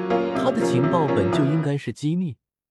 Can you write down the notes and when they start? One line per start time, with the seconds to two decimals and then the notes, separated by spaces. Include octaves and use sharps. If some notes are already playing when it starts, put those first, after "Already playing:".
Already playing: F#3 A#3 C#4 F4
0.10 A#3 C#4 F4
0.35 C3
0.59 F3 A#3 C#4
0.84 C3
1.08 F3 A#3 C#4
1.33 E3